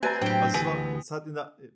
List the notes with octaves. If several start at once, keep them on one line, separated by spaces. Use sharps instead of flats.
C4 B4 D5 E5 G#5 A#5
A2 F#3 D4 G4 C5 G5
D2 E3 B3 G4 G#5